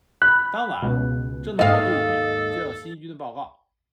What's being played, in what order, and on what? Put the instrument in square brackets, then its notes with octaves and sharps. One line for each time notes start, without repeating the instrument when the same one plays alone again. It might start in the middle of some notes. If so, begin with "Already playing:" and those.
[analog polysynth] B5 [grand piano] F#6
[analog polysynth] C#2 B2
[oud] D#2 F5 [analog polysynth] G#2 D#5 [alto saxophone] A4